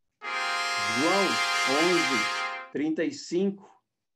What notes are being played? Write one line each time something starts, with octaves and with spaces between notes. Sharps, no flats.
A#3 C4 F4 G4 G#4